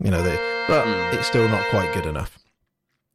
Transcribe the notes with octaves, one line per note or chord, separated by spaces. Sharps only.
A#3 A#4 C5